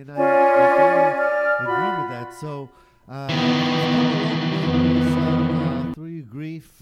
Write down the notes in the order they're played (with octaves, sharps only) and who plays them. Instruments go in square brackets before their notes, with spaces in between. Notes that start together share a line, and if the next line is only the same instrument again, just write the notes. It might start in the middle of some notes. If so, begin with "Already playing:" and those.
[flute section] C#4 F4 D5 G#5
D5 F6
F4 F#4 B5
[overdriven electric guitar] D#3 E3 [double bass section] B3
[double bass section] F2 B3